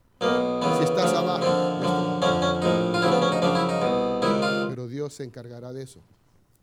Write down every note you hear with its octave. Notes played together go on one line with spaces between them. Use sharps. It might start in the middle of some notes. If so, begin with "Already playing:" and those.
B1 B2 A#3
D#2 C#3 E3 B3
D2 C#3 F3
D#2 D3 F3 C4
F#2 D3 F3
F2 D3 F3 C#4
C#4
A#1 A2 F3 D#4
F4
D2 C#3 F3 E4
B3
C#4
D#4
F#2 C#3 F3 D4
E4
D#4
C2 B2
C#2 C3 D#3 E4
F4